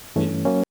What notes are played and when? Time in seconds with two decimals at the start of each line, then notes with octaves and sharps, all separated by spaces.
0.16 G2 E3 A3 C#4
0.45 F#3 A#3 C#4